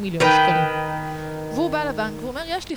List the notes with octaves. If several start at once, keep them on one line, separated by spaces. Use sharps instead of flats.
D#3 B4 G5